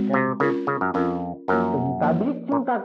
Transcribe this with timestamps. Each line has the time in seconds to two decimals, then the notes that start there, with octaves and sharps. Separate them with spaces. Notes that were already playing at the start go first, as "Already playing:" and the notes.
Already playing: G#3 C4 F#4
0.14 C3
0.40 C#3 C#4 F4 A#4
0.67 C#3
0.81 F#2
0.94 F2 C#4 F4 A#4
1.48 F#2 F3 A#3 F4 A#4 C#5
2.02 F3 A#3 F4 A#4 C#5
2.52 A#2